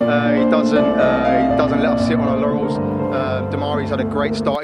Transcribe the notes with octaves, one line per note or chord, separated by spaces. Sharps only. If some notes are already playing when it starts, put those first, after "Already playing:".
A#2 D5
D4
C5
A3
C2 D5
C2 D#5
C3 F5
A#1 D5
A#2
D5
A#1
A3 C5
D3
A#4
G2
D3 C5
G2
G1
D2
D2
A#3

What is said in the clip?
Uh, he doesn't. Uh, he doesn't let us sit on our laurels. Um, Demarai's had a great start.